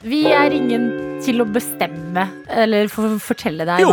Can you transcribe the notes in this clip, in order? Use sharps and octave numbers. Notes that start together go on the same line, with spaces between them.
D3 F#4 C5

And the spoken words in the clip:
vi er ingen til å bestemme eller for, fortelle deg Jo.